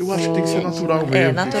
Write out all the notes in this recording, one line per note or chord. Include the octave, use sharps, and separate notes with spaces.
E3
E3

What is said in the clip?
Eu acho que tem que ser natural mesmo. É, natural.